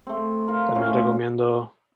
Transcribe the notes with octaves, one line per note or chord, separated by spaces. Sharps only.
A3 C4
F4 A#4
A2 A3 C#4 F4